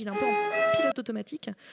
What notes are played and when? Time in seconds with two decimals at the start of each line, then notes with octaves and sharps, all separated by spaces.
0.13 G#4
0.53 E5